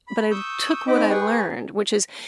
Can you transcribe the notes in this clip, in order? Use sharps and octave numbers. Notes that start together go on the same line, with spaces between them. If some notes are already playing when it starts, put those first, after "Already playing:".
B5
C#6 D#6 E6 G6
C4 D#4 D#5 B5 D6
G#4 B4 G5 C#6